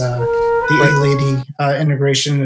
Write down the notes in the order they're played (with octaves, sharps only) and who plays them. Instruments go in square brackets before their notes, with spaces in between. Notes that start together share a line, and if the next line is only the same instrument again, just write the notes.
[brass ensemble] A#4
B4
C#4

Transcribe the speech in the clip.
uh, the right. A Lady uh, integration.